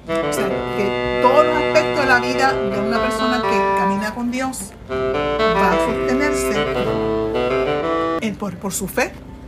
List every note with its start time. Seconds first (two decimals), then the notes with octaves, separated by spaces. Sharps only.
0.08 E3
0.22 D3
0.36 C3
0.50 B2
2.33 B2
2.45 C3
2.70 C3
2.94 A3
3.18 A3
3.43 G3
4.90 C3
5.13 D3
5.39 A3
5.54 G3
5.71 E3
5.87 C3
6.54 D3
6.64 C3
6.74 B2
6.85 A2
7.34 B2
7.49 C3
7.66 D3
7.82 E3